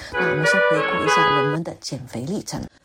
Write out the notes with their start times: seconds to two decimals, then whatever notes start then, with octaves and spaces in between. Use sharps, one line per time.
0.12 D3 F#3 A3 C#4 G#4 B4
0.43 B4 D5
0.74 E3 G#3 C#4 A4 C#5
1.05 G#4 B4